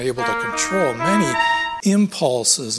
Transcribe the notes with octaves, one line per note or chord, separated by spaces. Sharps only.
A#3
D#4
E4
A#5